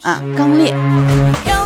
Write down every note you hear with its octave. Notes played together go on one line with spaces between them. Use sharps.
C#3